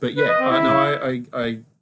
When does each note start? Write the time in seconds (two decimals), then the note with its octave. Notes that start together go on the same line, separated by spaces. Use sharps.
0.17 B4
0.28 D#5
0.40 C4
0.51 E4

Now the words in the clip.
But yeah, I no, I I, I